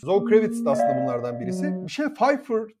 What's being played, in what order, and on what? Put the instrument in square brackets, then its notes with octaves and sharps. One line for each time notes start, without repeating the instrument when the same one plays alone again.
[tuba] A#3 [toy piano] G#4
[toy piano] D#5
D5 F5
[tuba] F#3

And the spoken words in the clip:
Zoe Kravitz de aslında bunlardan birisi. Michelle Pfeiffer